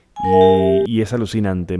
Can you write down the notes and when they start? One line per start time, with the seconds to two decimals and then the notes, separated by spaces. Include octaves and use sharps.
0.16 G#5
0.25 A#4
0.33 E5
0.41 G4